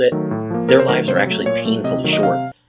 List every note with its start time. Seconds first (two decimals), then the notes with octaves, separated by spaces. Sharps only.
0.12 D#3 F#3 A3
0.31 A2
0.50 F3 A#3
0.69 C3 A#4
0.80 C5
0.88 D#3 F#3 A3 A#4
1.08 C3 C5
1.27 F#3 A3
1.46 A#2 C#5
1.65 F#3 A3
1.84 C3 D#5
2.04 D#3 F#3 A3
2.13 D#5
2.23 C3 F5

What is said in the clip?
it, their lives are actually painfully short.